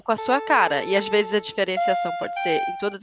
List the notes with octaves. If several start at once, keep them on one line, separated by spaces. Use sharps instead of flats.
A4
F5
G5